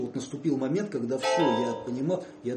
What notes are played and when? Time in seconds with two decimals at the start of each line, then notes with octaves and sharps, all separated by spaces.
1.23 A4 C5 E5 F#5 G#5 A5
1.39 A#4 C#5 A#5 B5